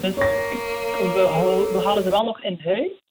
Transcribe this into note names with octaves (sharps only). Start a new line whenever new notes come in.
A#3 C#5 A#6
A4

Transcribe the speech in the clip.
Dus we, we halen ze wel nog in huis,